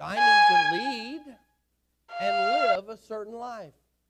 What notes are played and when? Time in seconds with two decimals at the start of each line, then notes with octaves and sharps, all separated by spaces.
0.17 G#5
2.13 F5